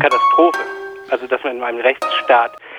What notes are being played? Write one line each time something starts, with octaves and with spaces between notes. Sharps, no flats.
C#6
G4
D#5